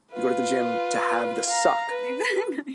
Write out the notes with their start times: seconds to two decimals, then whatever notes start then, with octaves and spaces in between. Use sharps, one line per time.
0.12 F4 B4
1.46 F5 A#5
1.90 B4